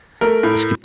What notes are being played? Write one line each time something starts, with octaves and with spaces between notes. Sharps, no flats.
A3 A#4
A2